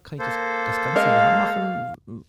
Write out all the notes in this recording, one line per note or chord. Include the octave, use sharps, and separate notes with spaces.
A#3 A4 C5
G#3 A#4 D#5 F5